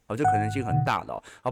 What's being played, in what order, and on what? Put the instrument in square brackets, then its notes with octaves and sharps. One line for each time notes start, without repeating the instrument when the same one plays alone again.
[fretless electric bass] G#1 [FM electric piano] F#5
[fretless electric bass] B2 D3 D#3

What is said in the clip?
啊，这可能性很大的啊。